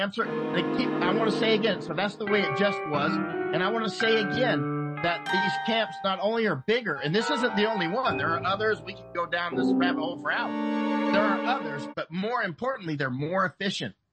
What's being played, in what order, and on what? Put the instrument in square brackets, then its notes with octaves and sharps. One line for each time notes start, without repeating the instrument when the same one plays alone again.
[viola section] D#3 G#3 A3 B3 C4 F4
[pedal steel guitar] G4 C#5 D5
E3 G3 D#4 F4
F#4
D3 C#5 F#5 G6
G#4
[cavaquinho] G5 A#5
[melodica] G#5
A#4 B4 E5 F#5
D4 B5
G5
G5 A#5
[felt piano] A#1 G4 D#7
C3 G3 B3 C4
D4
[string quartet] A3 D4 A#4 C#5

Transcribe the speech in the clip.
are, and I keep, I want to say again, so that's the way it just was. And I want to say again that these camps not only are bigger, and this isn't the only one. There are others. We could go down this rabbit hole for hours. There are others, but more importantly, they're more efficient.